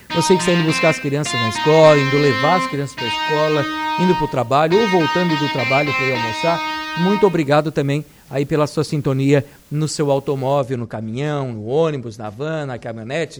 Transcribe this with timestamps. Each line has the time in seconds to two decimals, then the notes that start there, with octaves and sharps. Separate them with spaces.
0.12 D#4
0.40 F3
0.69 C4
1.26 F4
1.55 D#4
1.84 C4
2.98 D#4
4.72 D#4
5.00 D#4
5.29 D#4
5.58 C4
5.87 C4
6.15 D#4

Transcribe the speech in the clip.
Você que está indo buscar as crianças na escola, indo levar as crianças para a escola, indo para o trabalho ou voltando do trabalho para ir almoçar muito obrigado também aí pela sua sintonia no seu automóvel, no caminhão, no ônibus, na van, na caminhonete,